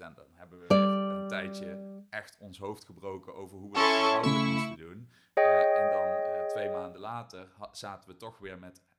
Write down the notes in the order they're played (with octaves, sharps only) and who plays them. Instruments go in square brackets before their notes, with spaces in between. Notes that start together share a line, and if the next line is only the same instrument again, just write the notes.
[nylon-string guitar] G3 D5
[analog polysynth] C#4 E4 [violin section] A4 C6 C#6
[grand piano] C#3 A3 [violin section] E4 [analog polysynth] C#6 E6
[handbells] G#4 C#5 D#5 G5